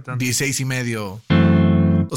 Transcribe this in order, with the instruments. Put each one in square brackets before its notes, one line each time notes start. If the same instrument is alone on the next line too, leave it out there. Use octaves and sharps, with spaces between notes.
[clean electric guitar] F#2 E3 A3 C4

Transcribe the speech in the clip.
tanto. 16 y medio. O